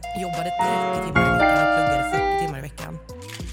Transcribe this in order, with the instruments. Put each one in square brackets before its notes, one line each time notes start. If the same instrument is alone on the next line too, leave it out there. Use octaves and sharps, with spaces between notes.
[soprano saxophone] F5
[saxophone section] A2 C#3 F#3 [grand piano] A#5
[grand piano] A#1 F6 C7 [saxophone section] F5 [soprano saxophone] C#6
[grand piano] D#4 G5 C7 [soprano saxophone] D5
[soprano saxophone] G4